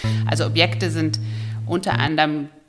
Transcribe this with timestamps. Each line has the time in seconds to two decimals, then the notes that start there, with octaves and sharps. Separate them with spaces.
0.04 A2
1.92 A#2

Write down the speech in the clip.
Also Objekte sind unter anderem